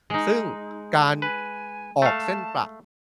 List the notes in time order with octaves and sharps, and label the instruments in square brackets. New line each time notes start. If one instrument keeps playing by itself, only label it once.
[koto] G#3 D#4
[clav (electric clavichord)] B4 [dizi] G#5
[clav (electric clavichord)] A3 F5 [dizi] A5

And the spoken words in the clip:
ซึ่งการออกเส้นประ